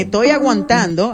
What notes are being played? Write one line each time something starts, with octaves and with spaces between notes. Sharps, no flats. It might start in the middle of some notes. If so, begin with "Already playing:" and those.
Already playing: G3
D4
F3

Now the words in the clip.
estoy aguantando,